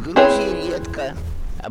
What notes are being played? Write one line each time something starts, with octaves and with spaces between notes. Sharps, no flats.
C4 E4 G#4 B4 C#5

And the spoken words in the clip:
Грузии редко, а